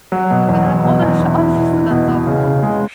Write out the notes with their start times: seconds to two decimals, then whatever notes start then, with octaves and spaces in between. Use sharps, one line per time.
0.12 F#3
0.31 B2
0.48 E2
0.66 E2
0.84 B2
1.02 E2
1.19 E4
1.38 E4
1.55 B2
1.73 E4
1.91 B2
2.08 B2
2.27 C#3
2.44 C#3
2.63 G#3